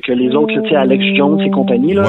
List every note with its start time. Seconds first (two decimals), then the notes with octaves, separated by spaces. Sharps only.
0.18 A3
0.69 G3
1.21 G3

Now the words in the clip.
que les autres, là, tu sais, Alex Jones et compagnie. Là.